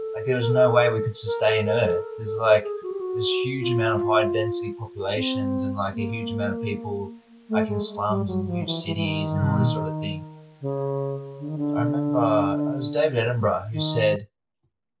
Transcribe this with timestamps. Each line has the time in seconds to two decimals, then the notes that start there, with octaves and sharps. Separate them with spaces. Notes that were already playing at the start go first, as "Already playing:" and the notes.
Already playing: A4
0.40 A#4
0.50 A4
1.26 A#4
1.47 A4
1.65 A#4
1.85 A4
2.24 A4
2.44 A4
2.63 G#4
2.83 F#4
2.92 G4
3.01 F#4
3.61 F4
5.16 C4
5.94 A#3
7.49 A3
7.69 G#3
8.08 G3
8.27 F#3
8.47 F3
8.62 D#3
8.66 E3
8.86 E3
8.96 E3
9.05 D#3
10.61 C#3
11.39 D3
11.49 D#3
11.58 D3
13.72 D#3